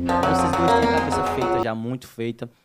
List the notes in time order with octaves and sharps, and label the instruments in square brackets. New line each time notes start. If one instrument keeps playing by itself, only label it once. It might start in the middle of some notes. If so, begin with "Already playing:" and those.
Already playing: [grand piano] F2
[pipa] F3
[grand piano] F2 [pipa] F#3
[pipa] F3
[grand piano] F2 [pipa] F#3
[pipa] A#3
[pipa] A#3 [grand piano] B3
[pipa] G#3
[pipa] F#3 [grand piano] G#4
[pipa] G#3
[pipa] F#3 [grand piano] F4